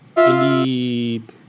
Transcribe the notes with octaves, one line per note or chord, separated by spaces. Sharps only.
F4 E5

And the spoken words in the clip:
ele